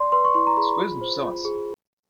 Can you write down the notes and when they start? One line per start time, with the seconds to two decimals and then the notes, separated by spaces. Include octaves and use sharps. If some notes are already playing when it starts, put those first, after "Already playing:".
Already playing: D5 C6
0.12 B4 C6
0.25 C#6
0.34 E4 C6
0.47 A#5
0.57 G#4 B5
0.79 F4
1.01 C5
1.23 F4
1.45 G#4